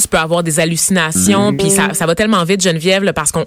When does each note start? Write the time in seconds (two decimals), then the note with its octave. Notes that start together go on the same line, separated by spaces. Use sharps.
1.15 F#2
1.26 G#2
1.37 B2
1.48 C#3
1.59 G3